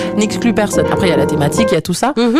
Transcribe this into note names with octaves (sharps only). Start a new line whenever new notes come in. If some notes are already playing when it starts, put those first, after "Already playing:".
Already playing: A#1 A2 F#3 C5
A#1 A2 F#3
F#1 F2 D#3 C5
A#4
A4
A#4
F#1 F2 D#3
C5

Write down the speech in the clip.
n'exclut personne. Après il y a la thématique il y a tout ça.